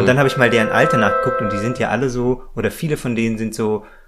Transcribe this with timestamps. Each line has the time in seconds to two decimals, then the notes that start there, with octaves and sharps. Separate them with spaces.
0.19 B3 C5 E5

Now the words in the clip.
Und dann habe ich mal deren Alter nachgeguckt und die sind ja alle so, oder viele von denen sind so